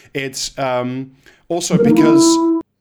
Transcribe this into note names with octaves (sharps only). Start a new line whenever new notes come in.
F3
A#4
A#3
D#4
E4